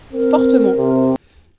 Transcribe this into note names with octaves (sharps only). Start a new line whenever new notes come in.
C4 A#4
C3